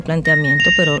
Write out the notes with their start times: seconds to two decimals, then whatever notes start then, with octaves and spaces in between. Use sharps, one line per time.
0.25 A#6
0.44 A#6
0.60 F7